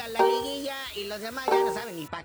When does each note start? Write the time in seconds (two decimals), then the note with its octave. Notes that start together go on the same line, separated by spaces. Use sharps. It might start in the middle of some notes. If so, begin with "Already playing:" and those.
0.19 G4 A#4
1.48 A4
1.51 G4 A#4